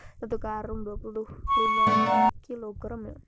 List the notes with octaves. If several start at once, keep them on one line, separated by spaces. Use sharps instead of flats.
C#6
A3 B3 D4
D4 F5 F#5 A#5